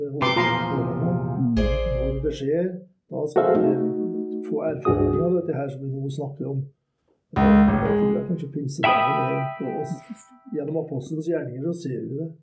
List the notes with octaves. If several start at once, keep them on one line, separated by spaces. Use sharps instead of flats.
C3 A3 B4 C6 D6
E2 A#2 F3 F4 A#5 C6
C3
A1 G#4 C5 D5
F#4 G#4 A4 C5 E5 F5
A3 D#4 F#4
C#2 G2 D4 F#4 G#4 D#6
C#2
A1
G#3
E5 G5 B5 D#6